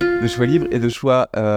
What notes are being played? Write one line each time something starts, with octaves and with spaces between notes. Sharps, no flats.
F4